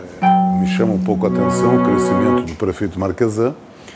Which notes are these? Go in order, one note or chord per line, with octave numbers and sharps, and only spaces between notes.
F#2 G5
B2 C#4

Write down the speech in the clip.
É. Me chama um pouco a atenção o crescimento do prefeito Marquesan.